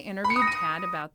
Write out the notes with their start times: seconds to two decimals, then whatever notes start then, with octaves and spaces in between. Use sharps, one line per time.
0.24 B5
0.30 C#7
0.36 D#6
0.42 A#6
0.47 D#7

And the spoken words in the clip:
interviewed Tad about